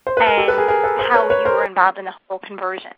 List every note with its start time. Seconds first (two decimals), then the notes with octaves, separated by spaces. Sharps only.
0.07 C5
0.17 B4
0.27 A#4
0.37 G4 A4
0.48 A4 B4
0.58 G#4 A#4
0.68 G#4 A#4
0.83 A4 B4
0.99 A#4 C5
1.14 B4 C#5
1.30 B4 C#5
1.45 A#4 C5